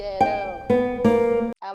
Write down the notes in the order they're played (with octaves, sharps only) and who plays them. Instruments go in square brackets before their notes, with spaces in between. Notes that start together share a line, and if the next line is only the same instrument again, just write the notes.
[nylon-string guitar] G5
B3
A#3